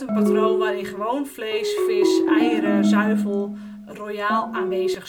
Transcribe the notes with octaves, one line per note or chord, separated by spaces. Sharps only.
G#3
G#4
F#4
G#4
F#4
E4
D#4
B3
A3
G#3
G#3
G#3
A3
F#4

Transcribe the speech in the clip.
een patroon waarin gewoon vlees, vis, eieren, zuivel royaal aanwezig